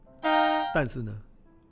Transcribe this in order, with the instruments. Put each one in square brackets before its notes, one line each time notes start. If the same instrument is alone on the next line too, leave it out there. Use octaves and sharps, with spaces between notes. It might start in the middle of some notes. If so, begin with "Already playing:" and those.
[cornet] D#4 [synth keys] F5 [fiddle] G5 A#5